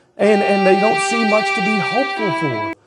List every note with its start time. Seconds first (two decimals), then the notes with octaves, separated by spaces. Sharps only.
0.24 G4
2.19 E4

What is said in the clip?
and, and they don't see much to be hopeful for.